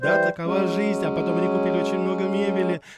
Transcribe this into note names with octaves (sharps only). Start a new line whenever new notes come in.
E3 G3 C5
F#3 G#3 C#4